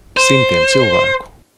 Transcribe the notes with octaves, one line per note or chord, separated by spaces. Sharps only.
C5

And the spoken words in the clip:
simtiem cilvēku,